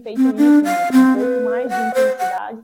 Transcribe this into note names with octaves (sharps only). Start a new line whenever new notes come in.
C4
D4
F5
C4
B4
F#5
C5
F#5